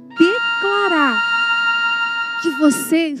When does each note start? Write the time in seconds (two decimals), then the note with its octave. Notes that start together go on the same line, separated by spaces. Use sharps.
0.17 A#5 F6